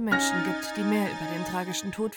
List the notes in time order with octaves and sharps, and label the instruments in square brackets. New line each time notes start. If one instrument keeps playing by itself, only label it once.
[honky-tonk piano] C#4 F6 A#6 [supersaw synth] D#4 G#5 A6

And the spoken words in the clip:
Menschen gibt, die mehr über den tragischen Tod